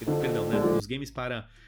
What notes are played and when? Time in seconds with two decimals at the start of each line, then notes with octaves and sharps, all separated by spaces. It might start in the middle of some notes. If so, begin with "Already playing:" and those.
0.07 F2 D3
0.53 D3 G#3
0.64 F3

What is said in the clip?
Perdão, né? Dos games para,